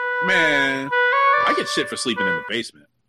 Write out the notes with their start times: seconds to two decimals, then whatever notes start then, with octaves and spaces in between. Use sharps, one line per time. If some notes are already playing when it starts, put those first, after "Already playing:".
Already playing: B4
0.91 B4
1.13 C#5
1.33 D5
2.17 B4